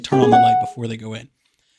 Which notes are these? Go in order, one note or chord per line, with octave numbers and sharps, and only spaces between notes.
G4
G#4
F#5